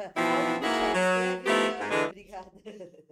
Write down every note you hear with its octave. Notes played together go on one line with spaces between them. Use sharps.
B2 E3 F3 B3 C4 E4
G#2 A#3 E4 F#4 G#4
F#3
F3 A3 B3 D#4 E4 G4
G#2
D3 E3 G#3